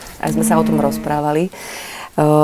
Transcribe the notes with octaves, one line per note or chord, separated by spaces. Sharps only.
D#3 A3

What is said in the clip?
aj sme sa o tom rozprávali, uh,